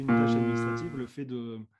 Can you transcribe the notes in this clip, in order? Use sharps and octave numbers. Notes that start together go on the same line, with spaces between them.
A#2